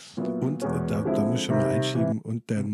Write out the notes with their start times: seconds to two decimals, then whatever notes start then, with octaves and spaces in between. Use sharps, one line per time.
0.17 A#2 F#3 B3 E4
0.62 E2 B2 G#3 C#4
1.05 D3 F3 G#3 C4 E4
1.50 C3 D#3 G3 C4
1.94 C3 E3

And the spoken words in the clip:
Und da, da muss ich schon mal einschieben, und der mhm.